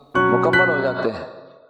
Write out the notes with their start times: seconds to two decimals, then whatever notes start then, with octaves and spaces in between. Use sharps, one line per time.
0.14 B2 F#3 C#4 C#6 F#6
0.53 F#6 B6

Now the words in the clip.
مکمل ہو جاتے ہیں۔